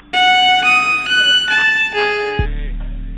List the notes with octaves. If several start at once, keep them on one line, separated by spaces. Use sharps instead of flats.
F#5
D#6
F#6
A5
G#4